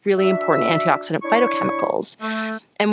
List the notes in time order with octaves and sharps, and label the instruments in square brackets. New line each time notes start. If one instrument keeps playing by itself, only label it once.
[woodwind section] D4 F#4 E5
D4 E4 C#5 C#6
A3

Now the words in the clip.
really important antioxidant phytochemicals. And